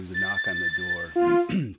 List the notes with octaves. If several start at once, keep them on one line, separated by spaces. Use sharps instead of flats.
A6
F4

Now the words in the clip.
was a knock on the door.